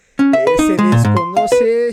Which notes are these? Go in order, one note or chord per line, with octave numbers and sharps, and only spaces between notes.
C#4
E5
B4
D#4
G#3
A#2
G#2
C6
F5
B4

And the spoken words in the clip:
Eh, se desconoce